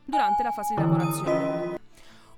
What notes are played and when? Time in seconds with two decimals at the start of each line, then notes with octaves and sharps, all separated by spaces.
0.13 G#5
0.77 D3 E3 E4
1.00 D#6 D#7
1.26 C#4 F4 D#5 B6